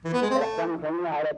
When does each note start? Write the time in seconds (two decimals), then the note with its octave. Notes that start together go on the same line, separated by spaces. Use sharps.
0.05 E3
0.13 B3
0.22 G#3
0.31 C4
0.39 A3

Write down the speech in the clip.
الأحكام الكونية على